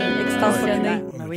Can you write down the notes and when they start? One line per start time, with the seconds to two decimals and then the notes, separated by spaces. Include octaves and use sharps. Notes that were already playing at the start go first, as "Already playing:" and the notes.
Already playing: F#3 B3
0.09 C#2
0.24 C#4
0.40 B2
0.56 F#3
0.73 C#4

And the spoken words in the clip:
euh, Ouais, extensionner. ouais. Mais Ben oui.